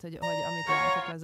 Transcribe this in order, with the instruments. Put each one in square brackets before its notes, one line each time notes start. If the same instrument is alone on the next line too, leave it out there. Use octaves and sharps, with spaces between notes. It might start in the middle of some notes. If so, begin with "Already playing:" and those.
[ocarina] D5 [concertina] A#5
[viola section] F4 C#5 [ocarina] F#5 [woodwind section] C#6